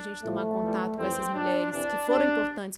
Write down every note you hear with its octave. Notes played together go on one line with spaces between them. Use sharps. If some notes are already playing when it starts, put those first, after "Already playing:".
Already playing: D4
A2 F3 A3
F2 E3 G3
F2 E3 G3 C4
G2 F3 D4
F2 C3 E3 D4
B2 G3 D4